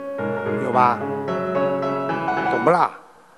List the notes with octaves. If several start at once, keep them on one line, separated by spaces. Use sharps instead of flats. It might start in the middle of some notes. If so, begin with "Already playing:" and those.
Already playing: C#4
G#2 A#4
A#4
G#2 G#4
G#2
C#3
F#3 E5
C#3 C#5
C#3 E5
E3 E5
F#5
E3
F#5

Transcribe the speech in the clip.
有吧？懂不啦？